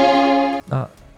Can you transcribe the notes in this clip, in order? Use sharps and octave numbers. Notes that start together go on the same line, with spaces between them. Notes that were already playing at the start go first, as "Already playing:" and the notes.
Already playing: C#4 F4 G#4